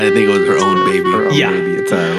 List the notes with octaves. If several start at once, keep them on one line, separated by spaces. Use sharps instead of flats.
G4
G4
F#4
F#4
G4
F#4
G4
G4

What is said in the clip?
didn't think it was her own baby. Her own Yeah. baby. It's uh, a